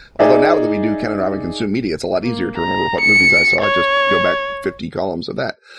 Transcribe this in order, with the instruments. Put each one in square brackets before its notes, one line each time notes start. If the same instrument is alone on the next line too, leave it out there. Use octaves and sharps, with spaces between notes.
[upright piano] D#4 G#4 D5 E5
[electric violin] A#3
A#5
C#7
C#5